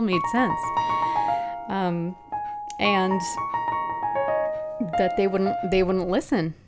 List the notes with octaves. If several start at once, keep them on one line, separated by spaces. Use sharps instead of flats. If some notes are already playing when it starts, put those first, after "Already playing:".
C#6
A#5
C#6
A#5
C#6
A#5
C#6
A#5
G#5
F5
G#5
C#6
A#5
C#6
A#5
A#5
C#6
A#5
G#5
C#5
D#5
F5
F5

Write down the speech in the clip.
made sense. Um, and that they wouldn't they wouldn't listen